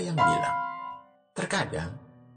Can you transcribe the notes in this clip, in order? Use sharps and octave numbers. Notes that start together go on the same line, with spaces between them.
F5 B5 C6 F6